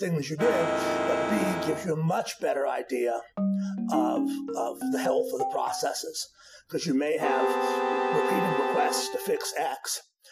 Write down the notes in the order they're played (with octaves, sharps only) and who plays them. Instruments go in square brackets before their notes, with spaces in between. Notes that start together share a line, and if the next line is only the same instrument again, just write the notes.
[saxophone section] F2 A#2 D#3 G#3 D#4 E4
[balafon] G3
A#3
D#4
C#4
A#4
C4
C5
G5
F#5
[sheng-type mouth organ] B3 C4 G#4 [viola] G4 A5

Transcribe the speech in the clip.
things you did, but b gives you a much better idea of of the health of the processes because you may have repeated requests to fix X.